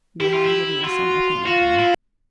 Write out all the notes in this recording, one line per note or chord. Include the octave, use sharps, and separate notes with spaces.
E4 G4
F4
E4
F4 F#4
F4 F#4
E4